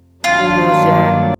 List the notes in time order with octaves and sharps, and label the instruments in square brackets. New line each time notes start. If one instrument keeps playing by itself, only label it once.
[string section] G2 D#3 F#3 A#3 D4 [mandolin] F4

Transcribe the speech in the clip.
unos ya